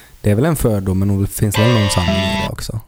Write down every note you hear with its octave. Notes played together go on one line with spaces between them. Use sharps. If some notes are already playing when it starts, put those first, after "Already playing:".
C5 D5 A5 B5
G3 E5